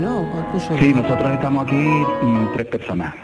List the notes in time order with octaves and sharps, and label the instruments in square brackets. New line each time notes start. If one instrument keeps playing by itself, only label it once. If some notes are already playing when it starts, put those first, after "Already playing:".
Already playing: [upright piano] D#2 D#3 A#3 C#4 G#4
G#2 E3 B3
F#2 E3 B3 E4 E5
A#2 A#3 C#4 D#4 D#5
B4 B5
C#5 C#6
F#3 B3 D#4 D#5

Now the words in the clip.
¿no? O tú solo. Sí, nosotros estamos aquí mm, tres personas.